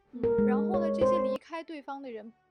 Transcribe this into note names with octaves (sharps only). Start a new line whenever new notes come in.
A#4
G#3
C#5
C5